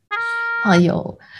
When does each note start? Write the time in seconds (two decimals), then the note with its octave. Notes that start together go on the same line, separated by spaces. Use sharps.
0.12 G#4
0.16 A#4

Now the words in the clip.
啊有